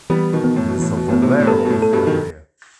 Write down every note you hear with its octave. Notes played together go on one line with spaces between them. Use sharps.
E3 G3 B3
B2 D#3
B3
A2
B2
A2 E3
B2
A2 B3
C3
B2
A2
G2 A4
B2
A2
A4
G2 B2
D#3